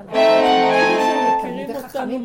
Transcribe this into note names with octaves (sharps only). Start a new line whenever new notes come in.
A3 C4 D#4 E5
F#5
G#5
A5